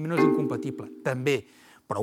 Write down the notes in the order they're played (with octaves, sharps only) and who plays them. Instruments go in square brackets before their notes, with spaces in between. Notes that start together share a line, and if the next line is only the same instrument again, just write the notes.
[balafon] B3 C4 D#4 E4 G4 A4